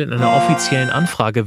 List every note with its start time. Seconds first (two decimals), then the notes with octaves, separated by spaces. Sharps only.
0.17 A#2 F3 A#3 F5
0.59 G5